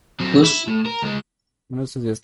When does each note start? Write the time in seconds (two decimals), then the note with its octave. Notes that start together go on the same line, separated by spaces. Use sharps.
0.20 F#3 C4
0.44 E4
0.67 A2
0.85 A#4
1.02 C#2 G#3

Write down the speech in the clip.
Pues, Uno de estos días.